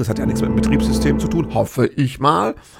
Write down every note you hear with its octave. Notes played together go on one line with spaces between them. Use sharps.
F1 C2 E3 A3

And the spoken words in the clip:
Das hat ja nichts mit dem Betriebssystem zu tun, hoffe ich mal.